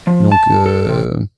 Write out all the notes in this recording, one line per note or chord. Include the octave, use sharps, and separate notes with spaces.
F3
A5
A4
C3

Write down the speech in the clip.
Donc, euh,